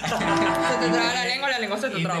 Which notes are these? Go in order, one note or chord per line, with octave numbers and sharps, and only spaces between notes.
A1 C4 E4 A5 D6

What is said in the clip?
se te trae la lengua, la lengua se te trae.